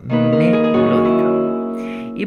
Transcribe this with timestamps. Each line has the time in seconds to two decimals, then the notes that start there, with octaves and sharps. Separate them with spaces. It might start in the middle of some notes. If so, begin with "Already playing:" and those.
0.09 D#3 A#3 D#4 B4
0.32 A#4
0.53 G#4
0.64 G#4
0.74 F#2 D#3 A#3 C#4 F#4
1.05 E4